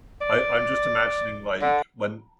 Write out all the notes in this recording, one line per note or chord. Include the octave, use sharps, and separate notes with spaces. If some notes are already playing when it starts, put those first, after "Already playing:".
D5
D3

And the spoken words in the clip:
I, I'm just imagining like when